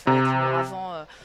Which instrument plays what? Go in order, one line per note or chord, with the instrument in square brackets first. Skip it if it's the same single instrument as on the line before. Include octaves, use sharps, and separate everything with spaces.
[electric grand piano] C3 A#5